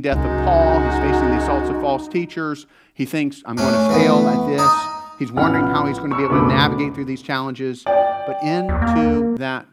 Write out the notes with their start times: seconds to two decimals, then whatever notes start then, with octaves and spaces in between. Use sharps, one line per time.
0.12 C#2 F#2 G#3 D#4 F#4
3.57 A3 C#4 D4
3.89 E3 A3 B3
4.58 D#4 D#5 A5
5.36 A1 F3 B3 F#5 F6
6.11 C#6 E6 C#7
6.29 F#1 D2 B2 A3 B5 D6
7.86 D5 G5
8.69 D#2
8.82 A#3